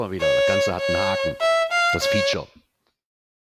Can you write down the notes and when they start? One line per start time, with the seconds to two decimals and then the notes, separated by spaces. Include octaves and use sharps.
0.21 C#5
0.80 C#5
1.41 E5
1.72 F5
2.03 C#5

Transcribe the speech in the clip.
mal wieder, das Ganze hat einen Haken. Das Feature.